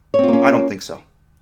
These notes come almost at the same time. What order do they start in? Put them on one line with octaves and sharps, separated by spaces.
C#5 C4 F4 A#3 C#4